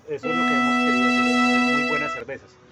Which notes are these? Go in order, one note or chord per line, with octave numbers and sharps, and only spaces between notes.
B3 E5